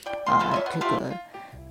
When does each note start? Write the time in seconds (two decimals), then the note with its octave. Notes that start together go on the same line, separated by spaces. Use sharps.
0.06 D5 G5
0.26 D#3 C6
0.40 G#3 B3 F4 A4
0.51 C#5 D#5 E5
0.66 B3
0.81 A3 F4 G4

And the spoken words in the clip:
呃，这个。